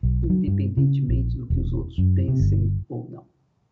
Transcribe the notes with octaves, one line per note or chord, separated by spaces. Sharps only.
B1
F#3
G2
C#3
A#1
E1
F#2
C3
G1